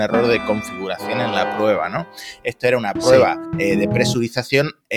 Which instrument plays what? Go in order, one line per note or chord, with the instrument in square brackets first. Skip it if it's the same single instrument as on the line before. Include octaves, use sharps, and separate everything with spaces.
[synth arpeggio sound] C#2 B3 [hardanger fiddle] E5 D6
[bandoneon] G#2 [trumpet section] D4 F4 B4 [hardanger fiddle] G4 C5
[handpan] E4
E3
G#3
B2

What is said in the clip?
error de configuración en la prueba, ¿no? Esto era una prueba de presurización